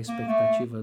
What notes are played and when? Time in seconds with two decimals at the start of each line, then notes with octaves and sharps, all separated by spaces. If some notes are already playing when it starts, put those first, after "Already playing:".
0.08 A#3
0.28 A3